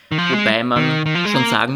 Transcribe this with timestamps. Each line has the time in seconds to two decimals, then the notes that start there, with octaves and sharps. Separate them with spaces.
0.12 D#3
0.18 F3
0.33 G#3
0.76 D#3
1.06 D#3
1.15 F3
1.25 G#3
1.34 A#3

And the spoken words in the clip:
wobei man schon sagen